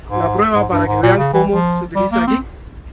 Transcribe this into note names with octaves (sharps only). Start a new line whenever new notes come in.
G#2
G#2
G2
G#2
A#2
C#3
E3
F3
G3
A#3
C4